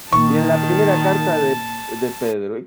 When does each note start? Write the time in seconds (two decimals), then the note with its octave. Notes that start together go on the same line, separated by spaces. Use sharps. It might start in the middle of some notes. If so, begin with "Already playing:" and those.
0.12 A#2 D#3 A#3 A5 C#6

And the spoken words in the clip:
y en la primera carta de, Pedro.